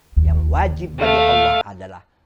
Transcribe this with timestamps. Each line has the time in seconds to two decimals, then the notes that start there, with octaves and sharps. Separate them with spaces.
0.16 D#2
0.99 A3 F5